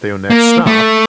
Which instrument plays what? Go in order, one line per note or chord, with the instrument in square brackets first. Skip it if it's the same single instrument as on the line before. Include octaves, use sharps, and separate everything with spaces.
[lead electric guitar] A#3
A3